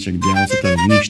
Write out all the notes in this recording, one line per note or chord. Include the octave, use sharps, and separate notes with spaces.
C6
G5
C5
C#5
A#5
D5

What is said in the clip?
však dialo sa to aj v iných